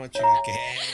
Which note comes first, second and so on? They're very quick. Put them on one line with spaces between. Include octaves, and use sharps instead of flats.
C#5 E5 A#5